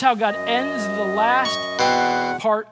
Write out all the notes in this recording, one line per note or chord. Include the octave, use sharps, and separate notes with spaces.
F#2 D#5
C#6
E2 B2 C4 F#5